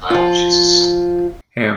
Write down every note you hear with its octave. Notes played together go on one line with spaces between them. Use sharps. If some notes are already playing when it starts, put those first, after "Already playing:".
F3 F4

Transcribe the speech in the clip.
thy womb, Jesus. Hail